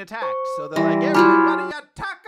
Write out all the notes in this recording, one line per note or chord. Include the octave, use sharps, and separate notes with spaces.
C5 C#6
E3 G3 C6 A#6
F#3 E4 F4 G4 G#5 C6 F6